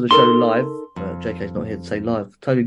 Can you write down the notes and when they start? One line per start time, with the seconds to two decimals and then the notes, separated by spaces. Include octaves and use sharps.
0.11 D#4 A4 A#4 C6
0.96 F2